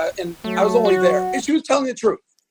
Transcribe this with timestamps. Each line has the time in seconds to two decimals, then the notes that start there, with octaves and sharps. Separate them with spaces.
0.44 F#3 A3
0.85 F#4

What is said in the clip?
Uh, and I was only there. And she was telling the truth.